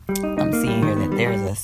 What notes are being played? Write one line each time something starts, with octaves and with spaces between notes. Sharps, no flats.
G3
D#4
D#4
A#3
G3
D#3
B3
G3
G3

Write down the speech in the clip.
I'm seeing here that there's a